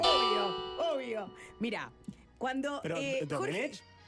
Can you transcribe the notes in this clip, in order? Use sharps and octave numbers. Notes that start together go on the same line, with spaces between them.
F#4 G4 A4 B4 D5 G5